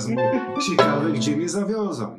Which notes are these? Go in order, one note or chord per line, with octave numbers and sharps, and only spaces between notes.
C5 A5
F#4
D6 D#7
B2 A3 B4 C#5 E5